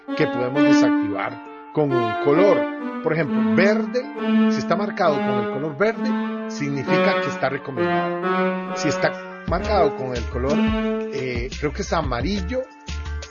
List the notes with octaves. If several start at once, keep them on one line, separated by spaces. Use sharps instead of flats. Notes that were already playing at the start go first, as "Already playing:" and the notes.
C#4
D4
F4
D4
B3
A3
A3
G#3
A3
F#3
F3
F#3
F#3
G#3
A3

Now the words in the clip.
que podemos desactivar con un color. Por ejemplo, verde, si está marcado con el color verde, significa que está recomendada. Si está marcado con el color, eh, creo que es amarillo,